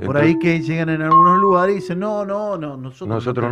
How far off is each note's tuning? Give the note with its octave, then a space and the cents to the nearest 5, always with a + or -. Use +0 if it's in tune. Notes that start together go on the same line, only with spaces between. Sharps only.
E4 -15
C6 +45
F#4 -10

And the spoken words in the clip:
Por Entonces- ahí que llegan en algunos lugares y dicen, no, no, no, nosotros, Nosotros